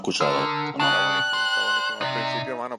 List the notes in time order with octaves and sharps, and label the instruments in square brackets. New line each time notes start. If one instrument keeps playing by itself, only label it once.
[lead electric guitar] D3 [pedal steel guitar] A#4 D#6 E6
[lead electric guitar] C#3 [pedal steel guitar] D5 G5 A5 [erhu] F#6
[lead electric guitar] C5
[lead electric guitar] C3 [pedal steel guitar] D#4 D5 E5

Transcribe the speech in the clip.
escuchado, Está no. buenísimo, está buenísimo. Al principio, mano,